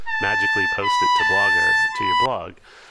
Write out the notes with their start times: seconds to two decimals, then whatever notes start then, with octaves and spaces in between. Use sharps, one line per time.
0.08 A5
0.83 B5
1.19 A5
1.93 B5